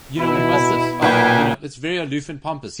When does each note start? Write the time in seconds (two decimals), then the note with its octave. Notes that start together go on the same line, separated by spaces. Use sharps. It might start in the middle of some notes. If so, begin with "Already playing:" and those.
0.19 B2 E4
1.02 B1 A#2 B4 G5 G#5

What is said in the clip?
you know, we and must have, oh, you know, it's very aloof and pompous.